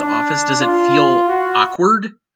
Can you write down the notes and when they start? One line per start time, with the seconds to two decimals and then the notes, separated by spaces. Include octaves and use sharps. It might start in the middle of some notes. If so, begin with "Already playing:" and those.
Already playing: D4
0.61 F4
1.28 F#4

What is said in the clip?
office does it feel awkward